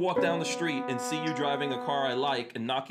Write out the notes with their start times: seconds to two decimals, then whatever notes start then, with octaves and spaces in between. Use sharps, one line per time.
0.16 B3 C#4 B4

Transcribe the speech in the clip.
to walk down the street and see you driving a car I like and knock